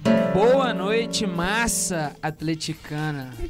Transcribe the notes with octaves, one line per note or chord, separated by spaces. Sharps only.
F3 G3 A3 C#4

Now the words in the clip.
Boa noite, massa atleticana.